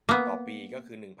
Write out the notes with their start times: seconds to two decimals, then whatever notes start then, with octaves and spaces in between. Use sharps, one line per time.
0.09 A#3 B3